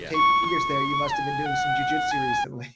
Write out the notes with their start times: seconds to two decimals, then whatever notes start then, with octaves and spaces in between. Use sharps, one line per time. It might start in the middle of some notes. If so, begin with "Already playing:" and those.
0.15 C#6
0.48 C#6
1.14 G#5
1.46 F#5
2.11 G#5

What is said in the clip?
yeah. taped fingers there, you must have been doing some jujitsu recently.